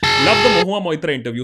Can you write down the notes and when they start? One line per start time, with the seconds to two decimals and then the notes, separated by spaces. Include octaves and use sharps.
0.04 G#4 A5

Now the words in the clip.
Love the Mohua Moitra interview.